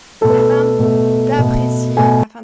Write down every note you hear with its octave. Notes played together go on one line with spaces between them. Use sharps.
B2 A3 A4
B4
A4
B2 A3
B2 A3
B2 A3 G#5